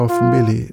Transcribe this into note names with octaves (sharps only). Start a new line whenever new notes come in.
F4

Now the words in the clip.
wa elfu mbili